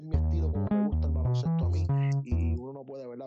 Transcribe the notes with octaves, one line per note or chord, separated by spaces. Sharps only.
D#2
G2
G#3
D#2
B2
E3
F2
C#3
E2